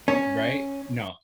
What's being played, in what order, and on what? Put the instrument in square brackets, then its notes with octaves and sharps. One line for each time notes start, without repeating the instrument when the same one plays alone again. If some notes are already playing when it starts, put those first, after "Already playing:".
[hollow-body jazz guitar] C#4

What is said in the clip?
Right? No.